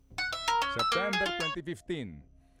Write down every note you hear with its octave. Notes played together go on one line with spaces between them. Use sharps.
F#5
E5
A#4
C#4
E6
A#3
G#4
F4
C#5